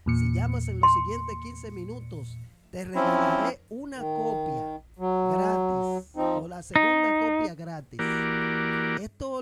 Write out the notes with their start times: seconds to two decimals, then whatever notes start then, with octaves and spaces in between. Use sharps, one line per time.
0.06 E2 A#2 C#7
0.83 C6
2.95 F3 C4 C#4 E4
3.97 D#3
4.99 F#3
6.17 F3 C4 D#4
6.76 D#4
7.99 E3 A#3 F#4 G4 A#4 D5